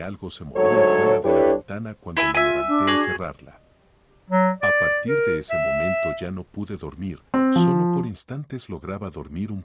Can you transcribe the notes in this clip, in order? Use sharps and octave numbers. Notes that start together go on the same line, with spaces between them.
D2 G#2 F#3 A4 C#5
D4 E4 G4 A4 B4 C#5
E4 E5 G#5
F4 E5 G#5
D4
F#4 G#4
F#3
D5
A#4
E5
C4
F3